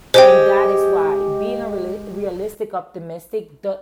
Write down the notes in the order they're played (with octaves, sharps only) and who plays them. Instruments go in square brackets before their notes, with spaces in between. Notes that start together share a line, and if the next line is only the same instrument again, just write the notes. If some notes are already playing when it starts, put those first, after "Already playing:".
[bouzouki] G#3 G4 [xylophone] C5 G5